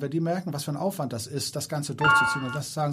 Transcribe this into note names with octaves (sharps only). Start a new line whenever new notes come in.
A5 C#6 F6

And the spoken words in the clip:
Wenn die merken, was für ein Aufwand das ist, das Ganze durchzuziehen und das sagen